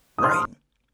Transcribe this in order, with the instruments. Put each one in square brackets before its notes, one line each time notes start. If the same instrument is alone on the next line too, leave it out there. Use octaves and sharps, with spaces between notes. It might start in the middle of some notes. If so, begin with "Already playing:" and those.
[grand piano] D#6
C6 F6